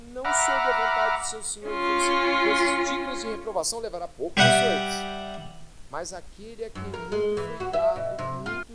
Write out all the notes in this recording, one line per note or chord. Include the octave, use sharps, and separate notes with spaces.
E5 F#5 A#5 B5 D6 F6
C#4 F4
G3 G4 E5 F#5 G5 D#6
F#2
A#4
G#3
E3
F#4
E5
B2
C3
F4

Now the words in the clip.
não soube a vontade do seu Senhor e fez coisas dignas de reprovação, levará poucos açoites. Mas aquele a quem muito foi dado, muito